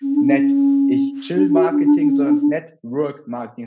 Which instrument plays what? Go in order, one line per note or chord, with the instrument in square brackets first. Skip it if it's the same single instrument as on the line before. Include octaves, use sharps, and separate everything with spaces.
[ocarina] C#4
D4
C#4
D4
F#4
D4
D4
C#4
D4